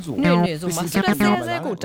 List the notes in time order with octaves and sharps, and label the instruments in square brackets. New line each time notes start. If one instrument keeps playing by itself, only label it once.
[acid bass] F3
G3
G#3
G#3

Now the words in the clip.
So. Nee, nee, so Bisschen machst du das sehr, sehr gut.